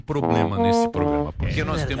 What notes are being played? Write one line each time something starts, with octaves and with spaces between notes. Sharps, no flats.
E2
A#3
D3